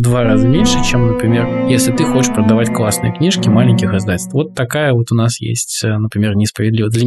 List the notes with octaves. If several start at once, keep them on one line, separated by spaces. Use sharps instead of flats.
C4
A2 F3 B3
B3
A#2 F3 C4
B2 B3
A3
B2 F3
A#2 F3 F#3